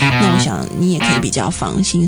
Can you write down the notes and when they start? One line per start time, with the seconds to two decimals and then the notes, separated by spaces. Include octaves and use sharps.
0.02 C#3
0.11 B2
1.02 A#2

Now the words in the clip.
那我想你也可以比较放心。